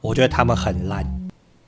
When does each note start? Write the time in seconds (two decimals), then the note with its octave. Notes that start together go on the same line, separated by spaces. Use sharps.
0.04 D#3
0.09 C#3 F3
0.24 D#3
0.31 D#2
0.38 F3
0.53 D#2 F#3
0.75 C#3
0.97 C#2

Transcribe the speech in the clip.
我觉得他们很烂，